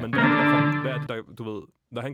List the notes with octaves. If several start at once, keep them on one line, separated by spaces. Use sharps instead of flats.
C#3
A#3
D3